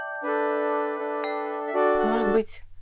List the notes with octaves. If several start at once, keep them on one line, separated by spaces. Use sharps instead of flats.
D4 A4 B4
D4 A4
E5
D4 F#4 A4 D5
F#5
A5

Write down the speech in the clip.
Может быть,